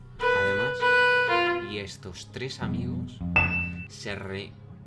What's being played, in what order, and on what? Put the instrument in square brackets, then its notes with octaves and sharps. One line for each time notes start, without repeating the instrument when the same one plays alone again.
[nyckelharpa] B4
B4
F4
[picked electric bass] F2 B2 G3
F2
[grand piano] E7